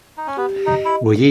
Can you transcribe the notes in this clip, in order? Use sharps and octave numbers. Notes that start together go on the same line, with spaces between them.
D#4
C#4
B3 G4
D#4 D#5
E4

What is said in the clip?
vous voyez,